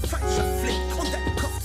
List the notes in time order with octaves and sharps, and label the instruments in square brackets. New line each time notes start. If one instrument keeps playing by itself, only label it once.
[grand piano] F#3 C#4 G#4 [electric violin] F#5
[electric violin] A#5
A#5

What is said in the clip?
Feindschaft flickt. Und deinen Kopf